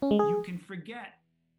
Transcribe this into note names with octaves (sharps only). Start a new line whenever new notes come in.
C#4
G#3
G#4